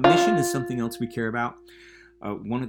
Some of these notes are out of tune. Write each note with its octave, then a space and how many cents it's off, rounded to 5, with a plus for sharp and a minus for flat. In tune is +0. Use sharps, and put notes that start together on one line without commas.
F4 +0